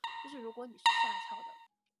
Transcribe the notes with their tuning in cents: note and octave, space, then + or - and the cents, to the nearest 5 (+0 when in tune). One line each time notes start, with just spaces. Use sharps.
A#5 -30
A#5 -25